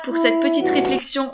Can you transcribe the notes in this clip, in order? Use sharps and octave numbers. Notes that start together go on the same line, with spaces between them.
E4
A1 G2 E3 F#4